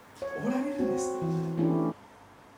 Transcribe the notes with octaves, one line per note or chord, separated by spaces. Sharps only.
C#5
C4 F#4
E3
E3 A3 C#4 D4 E4 G4